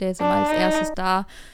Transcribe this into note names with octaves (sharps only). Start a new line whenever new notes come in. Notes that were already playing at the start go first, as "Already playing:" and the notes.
D4
D#4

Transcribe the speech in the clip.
Der ist immer als erstes da,